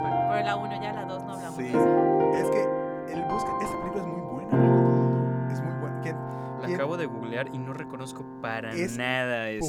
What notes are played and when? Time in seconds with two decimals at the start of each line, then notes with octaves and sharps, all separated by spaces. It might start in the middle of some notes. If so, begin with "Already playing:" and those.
Already playing: F2 C3 D#3 G5 A#5
0.11 F5
1.73 D#3 C4 F4 A#4
1.97 G4
2.20 A#4
2.34 A#4
2.43 C5
3.13 G5
3.30 C6
3.47 C6
3.65 C6
3.82 C6
4.52 C3 F3 A#3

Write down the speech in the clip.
Pero la 1, ya la 2 no hablamos de Sí. eso. Es que. El busca, esta película es muy buena, Rock a Doodle Doo. Es muy buena. ¿Quién- La quién- acabo de googlear y no reconozco para Es nada esto.